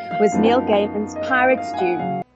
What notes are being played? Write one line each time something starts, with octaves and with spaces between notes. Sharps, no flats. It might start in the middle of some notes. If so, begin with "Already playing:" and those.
Already playing: F#3 F5
F5
F#2 F3 B3 D#4
D#5
F5
D#5
F5
G#5
F#5
C#3 F#3 F5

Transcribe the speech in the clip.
was Neil Gaiman's Pirate Stew.